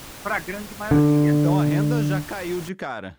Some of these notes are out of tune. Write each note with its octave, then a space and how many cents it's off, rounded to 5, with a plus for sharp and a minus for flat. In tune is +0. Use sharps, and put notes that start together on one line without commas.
D3 +10